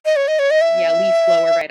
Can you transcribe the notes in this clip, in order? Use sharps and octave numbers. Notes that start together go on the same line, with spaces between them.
D#5
C#5
D#5
C#5
D#5
E5